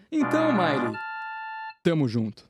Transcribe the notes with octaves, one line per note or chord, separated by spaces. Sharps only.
B2 G#3 D4 F4 D5
A5 F6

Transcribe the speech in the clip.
Então, Miley, Tamo junto.